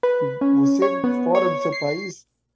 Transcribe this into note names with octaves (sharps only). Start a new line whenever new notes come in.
B4
C#4
C#5
B3
C#5
C7